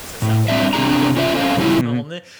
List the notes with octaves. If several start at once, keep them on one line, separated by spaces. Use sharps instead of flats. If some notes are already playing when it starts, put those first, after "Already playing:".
A2
G3 C4 D4 E5
C3 C4 D4 E4 G#4 A#5
C#4 F4 C5 E5
C#4 A4 C5 F5
F#2 C#3 G3 C#4 E4 F4